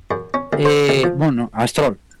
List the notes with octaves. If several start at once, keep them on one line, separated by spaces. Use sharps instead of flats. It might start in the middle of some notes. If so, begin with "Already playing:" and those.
F#2
C#4
D2
C5
D2
F3